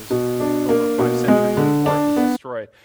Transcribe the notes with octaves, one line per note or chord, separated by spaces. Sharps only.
B2
D4
A#3
B2
G#3
D3
D4
B3